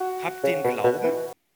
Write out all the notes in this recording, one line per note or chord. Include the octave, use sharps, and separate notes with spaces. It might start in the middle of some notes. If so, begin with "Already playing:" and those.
Already playing: F#4
C#3
B2
B2
E3